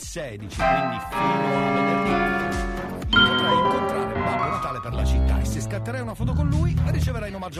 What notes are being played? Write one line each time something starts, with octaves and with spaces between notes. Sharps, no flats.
F3 C4 E5
A#2 C#3 G3
F#3 F4
G#2 B2 F6 G7
C5 B5
F1 C#4 G4
B1 C6
C#6 D#6
C2
A2
E1 A#1 D#2 B3